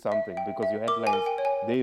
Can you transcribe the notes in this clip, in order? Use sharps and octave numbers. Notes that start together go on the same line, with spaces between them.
E5
G5
E5
A#4 D6
G#5
A#4
G5
C#5
G#5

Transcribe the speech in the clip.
something because your headlines they